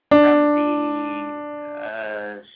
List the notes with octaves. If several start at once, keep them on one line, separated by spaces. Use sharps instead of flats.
D4